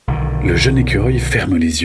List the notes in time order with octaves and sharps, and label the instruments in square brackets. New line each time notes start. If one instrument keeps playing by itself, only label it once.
[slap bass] B1 D3 D#3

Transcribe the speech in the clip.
Le jeune écureuil ferme les